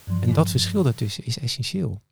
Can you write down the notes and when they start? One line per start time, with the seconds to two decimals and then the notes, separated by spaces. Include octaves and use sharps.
0.07 G2 F3